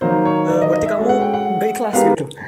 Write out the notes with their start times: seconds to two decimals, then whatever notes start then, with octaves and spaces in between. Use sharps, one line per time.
0.01 D#3 F#3 A#3 D#4 C5
0.25 C#5
0.49 D5
0.62 D#5
0.73 D#5
0.86 E5
0.97 G#3 C#4 F#4 A4
1.09 F#5
1.22 G5
1.34 F#5
1.93 G#3 B3 D#4 G4 A#4 F5